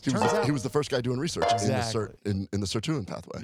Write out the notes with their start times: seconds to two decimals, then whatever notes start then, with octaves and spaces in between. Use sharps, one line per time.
0.21 A#4 D#5 A5
1.42 D5 F5